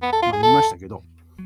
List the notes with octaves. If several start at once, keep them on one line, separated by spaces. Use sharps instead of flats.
B3
A4
F4
G#4
A4